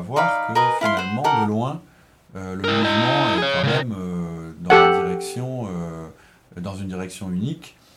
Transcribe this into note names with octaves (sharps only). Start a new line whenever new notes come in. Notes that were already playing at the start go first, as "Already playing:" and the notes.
D#4 D5 F5 B5
A#4 B4 D#5 G#5
E4 F5 G#5 C6
C5 F#5
G4 A4 A#4 F#5
E4 A#4
E4 D#5
G#4 C#5
C#3 A#4
G4 A4 F#5